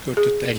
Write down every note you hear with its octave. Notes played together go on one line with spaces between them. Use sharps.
G#4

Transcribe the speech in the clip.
költöttek egy